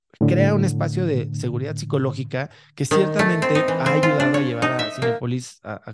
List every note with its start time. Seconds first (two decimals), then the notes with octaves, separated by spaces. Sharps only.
0.21 A2 D3
2.91 D#3
3.19 A3
3.42 C4
3.55 D#4
3.68 E3
3.86 C4
4.03 F4
4.20 D4
4.34 C#5
4.62 D#4
4.79 E5
5.02 A#3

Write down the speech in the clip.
crea un espacio de seguridad psicológica que ciertamente ha ayudado a llevar a Cinepolis a,